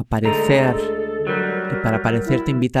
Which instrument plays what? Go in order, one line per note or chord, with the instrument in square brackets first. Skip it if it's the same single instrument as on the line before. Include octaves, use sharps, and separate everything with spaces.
[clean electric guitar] D2 G#3 A#5 [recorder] A4
[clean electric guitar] F#3 G3 [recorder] A#4
[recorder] E4